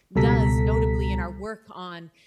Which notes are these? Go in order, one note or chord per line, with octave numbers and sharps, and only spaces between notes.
C#2 B2 G3 A4 A#5 B6